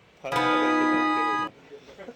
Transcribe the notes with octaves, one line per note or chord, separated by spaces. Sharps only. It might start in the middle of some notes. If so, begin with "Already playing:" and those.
F3 B3 D#4 G#5 B5 D#6